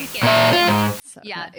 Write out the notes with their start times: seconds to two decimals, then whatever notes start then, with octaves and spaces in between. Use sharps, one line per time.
0.23 A#2 E5
0.53 F4
0.68 G#2